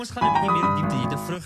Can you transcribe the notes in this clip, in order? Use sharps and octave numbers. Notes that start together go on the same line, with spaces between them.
G#1 G#5 B5
G5 A#5
G3
B5 D#6
G2 B5 D#6
G#1
G#1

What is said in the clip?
ons gaan 'n bietjie meer in diepte. Jy het nou vroeg